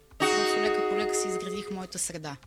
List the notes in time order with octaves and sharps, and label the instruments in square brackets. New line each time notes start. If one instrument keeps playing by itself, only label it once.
[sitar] D#4 F#4 [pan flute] G#4